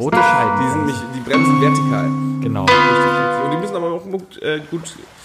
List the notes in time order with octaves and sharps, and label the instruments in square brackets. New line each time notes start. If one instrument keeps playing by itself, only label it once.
[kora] A#3 B4
[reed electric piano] D3 C4 [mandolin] C#6
[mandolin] B3 F4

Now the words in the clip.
Rote Die, Scheidenbremsen. sind mich, die bremsen vertikal. Genau. Richtig, richtig. Und die müssen aber auch gut, äh, gut